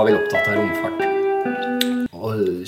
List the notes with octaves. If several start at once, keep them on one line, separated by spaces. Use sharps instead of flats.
G#4
E5
E4
G4
B3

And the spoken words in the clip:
var veldig opptatt av romfart. Og